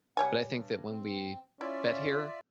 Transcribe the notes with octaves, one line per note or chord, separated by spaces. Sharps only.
C3 G3 C#5 F#5 G#5
G2
C4
C#4 E4 F4 D5 E5